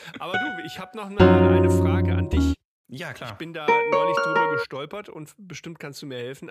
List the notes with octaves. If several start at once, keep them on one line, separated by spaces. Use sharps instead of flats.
F#5
F#2 F3 F#3 C#4 D#4 F4
D#2 C#4
A#4
C#5
F6
A#4